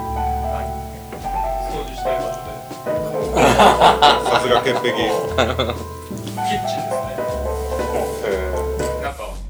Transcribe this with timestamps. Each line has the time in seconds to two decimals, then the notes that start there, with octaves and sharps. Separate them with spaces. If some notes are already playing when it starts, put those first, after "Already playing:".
Already playing: A2 F#3 A3 G5 B5
0.16 F#5 A5
0.43 E5 G5
1.24 G5
1.35 A5
1.43 E5 G5
1.97 F#5
2.05 C5 E5
2.86 D#3 A3 B4 D#5
3.13 A4 C5
3.40 B4
3.68 B4
3.87 A4
4.08 B4
4.27 B4 D#5
4.49 B4
4.68 B4
4.88 A4 C5
5.09 A4 C5
6.10 A2 G3
6.37 F#5 A5
6.64 E5 G5
6.91 C5 E5
7.18 B4 D#5
7.45 A4 C5
7.71 C5
7.79 B4
7.87 A4
7.95 B4
8.53 A4 C5
8.79 B4 D#5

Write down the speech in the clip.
はい。掃除したい場所で。さすが潔癖キッチンですね。へなんか、